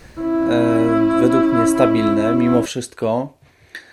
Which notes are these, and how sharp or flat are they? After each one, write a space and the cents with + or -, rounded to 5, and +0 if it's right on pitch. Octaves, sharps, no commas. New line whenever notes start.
C#4 -40 E4 +0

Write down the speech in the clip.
e, według mnie stabilne, mimo wszystko.